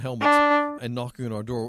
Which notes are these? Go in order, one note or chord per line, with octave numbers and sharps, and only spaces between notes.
D4